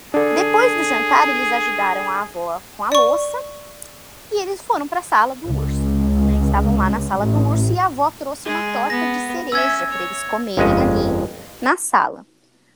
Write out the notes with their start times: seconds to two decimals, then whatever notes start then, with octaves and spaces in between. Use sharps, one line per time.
0.14 D4 G#4 A4
2.92 D5 C#6
5.44 C#2
7.20 A1
8.46 G#3 G#4
8.90 B3 A#6
9.52 C#4 E5 E6 G#6
9.90 C#5
10.57 G1 F2 G#3 C#4 D#5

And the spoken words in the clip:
Depois do jantar, eles ajudaram a avó com a louça e eles foram para a sala do urso né, estavam lá na sala do urso e a avó trouxe uma torta de cereja para eles comerem ali na sala.